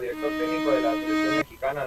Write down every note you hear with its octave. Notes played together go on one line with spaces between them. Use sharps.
D#4
D#4